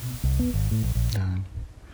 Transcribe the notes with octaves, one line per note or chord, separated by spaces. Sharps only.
C2
B3
G#1
A2
A#1
A#1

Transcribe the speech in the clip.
Да.